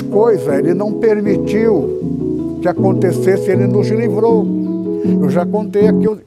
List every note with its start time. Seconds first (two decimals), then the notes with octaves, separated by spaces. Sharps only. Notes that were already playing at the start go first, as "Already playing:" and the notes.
Already playing: C#3 G#3 B3
0.11 B4 D#5
0.30 G#4 B4
0.49 C#3 G#3 B3 F#4 A4
0.88 E4 G#4
1.25 E2 C#3 E3 G#4 B4
1.44 G#4 B4
1.63 G#4 B4
1.82 F#4 A4
2.01 E2 C#3 E3
2.20 D#4 F#4
2.39 E4
2.57 E4
2.76 B2 A3 D#4 F#4
2.96 E4 G#4
3.15 F#4 A4
3.33 G#4 B4
3.52 B2 A3 G#4 B4
3.77 F#4 A4
4.03 E4 G#4
4.28 A2 F#3 A3 E4
4.47 D#4
4.66 E4
4.85 E4 G#4
5.04 A2 F#3 A3
5.80 F#2 C#3 F#3 E4 G#4